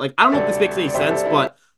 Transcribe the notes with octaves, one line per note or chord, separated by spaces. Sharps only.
E5
D2 C3 G3 C4 A4 D5
D5
D2 C3 G3 C4 C5 E5
A4 D5
E4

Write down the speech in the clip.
Like I don't know if this makes any sense, but